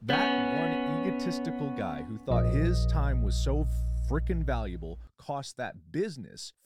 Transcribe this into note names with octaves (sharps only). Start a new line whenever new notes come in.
B3 C#4
A#1 D#5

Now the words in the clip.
That one egotistical guy who thought his time was so freaking valuable cost that business